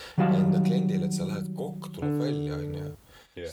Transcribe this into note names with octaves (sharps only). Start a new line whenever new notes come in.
D#3 F#3 G3 F#4 F5 A5
D3